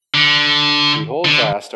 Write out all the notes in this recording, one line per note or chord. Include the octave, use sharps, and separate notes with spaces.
D3
D3